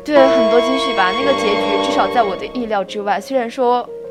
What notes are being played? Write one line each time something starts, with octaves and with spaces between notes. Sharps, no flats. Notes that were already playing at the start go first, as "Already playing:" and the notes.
A#3 E4 C#6
G2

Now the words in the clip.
对，很多惊喜吧。那个结局至少在我的意料之外，虽然说